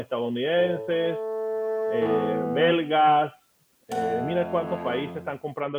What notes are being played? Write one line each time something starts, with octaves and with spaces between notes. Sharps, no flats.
A2
A3
E3 B3
F2 A3 F#5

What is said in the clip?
estadounidenses, eh, belgas. Eh, mira cuántos países están comprando